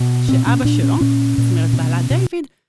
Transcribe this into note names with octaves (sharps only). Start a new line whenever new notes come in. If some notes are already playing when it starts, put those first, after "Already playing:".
Already playing: B2
A#2 C4
C#4
A#2 D4
C#4
A#2 C#4
A#2
B2
B2